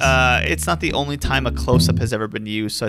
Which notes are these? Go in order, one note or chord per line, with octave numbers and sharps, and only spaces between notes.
D#2
D4
C#2 A#3
F2 G#2 D#3 E3 B3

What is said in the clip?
Uh, it's not the only time a close up has ever been used, so I